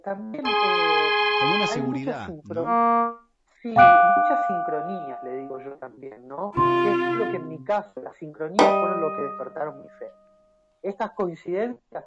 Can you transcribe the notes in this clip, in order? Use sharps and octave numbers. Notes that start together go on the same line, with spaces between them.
G#4 G#5 C6
A#3
F5 G5 D6 F#6 D7
C3 F4 C6
G3 D#5